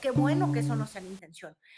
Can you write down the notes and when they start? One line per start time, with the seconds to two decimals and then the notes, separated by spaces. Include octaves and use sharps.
0.15 C#3 D4